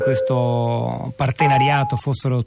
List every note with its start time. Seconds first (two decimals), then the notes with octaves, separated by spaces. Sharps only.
0.01 C5
1.40 G#5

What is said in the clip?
questo partenariato fossero